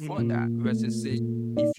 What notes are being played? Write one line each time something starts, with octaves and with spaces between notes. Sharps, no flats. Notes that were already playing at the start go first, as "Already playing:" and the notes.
A#2
A3
A#2
D#4 D5